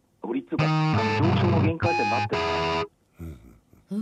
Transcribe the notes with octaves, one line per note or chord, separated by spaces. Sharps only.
D#3
G#2 A4
B1 G2
G#2 G#5
E4 G#4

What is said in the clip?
売りっていうか、あの、上昇の限界線になってるね。